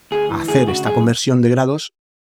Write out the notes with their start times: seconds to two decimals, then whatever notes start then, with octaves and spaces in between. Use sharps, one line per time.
0.11 D2 G#4
0.29 E3
0.48 D2 G#4
0.67 C#3 F#4
0.86 F#2 G#4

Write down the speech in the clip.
a hacer esta conversión de grados